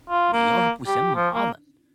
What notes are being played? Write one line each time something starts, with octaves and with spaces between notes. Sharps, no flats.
F4
A#3
G4
F3
A#3